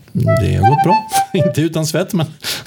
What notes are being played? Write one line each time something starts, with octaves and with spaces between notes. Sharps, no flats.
E5
G5
A5
G5
A5
G5
D5